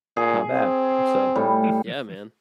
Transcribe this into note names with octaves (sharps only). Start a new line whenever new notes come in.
A#2 G#4
C4
A2 G3